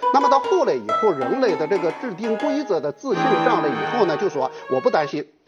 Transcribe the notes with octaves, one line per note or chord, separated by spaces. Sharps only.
B4
B4
A#4
E5
C4
A4
D3
F#3
G#3
G#3
E3 A3 C4 D4 G#4 G5
D#3 D#4 F#4 G#4 A4 G5
A#4
C#5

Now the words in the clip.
那么到后来以后，人类的这个制定规则的自信上来以后呢，就说我不担心。